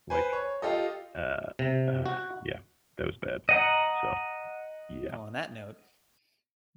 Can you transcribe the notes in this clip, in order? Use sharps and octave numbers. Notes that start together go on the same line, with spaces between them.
B4 C5 G#5
C#5
F4 G4 A4 D#5
C3
F#4
D#5 F#5 A#5